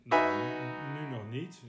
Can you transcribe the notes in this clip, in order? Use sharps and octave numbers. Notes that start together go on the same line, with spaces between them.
D#4 F#4 B4 E5 G#5 B5